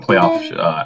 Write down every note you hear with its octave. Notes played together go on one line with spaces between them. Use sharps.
F4
E4
D#4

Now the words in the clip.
playoff uh,